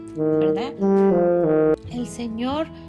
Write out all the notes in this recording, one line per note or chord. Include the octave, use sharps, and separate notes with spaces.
D#3
G3
F3
D#3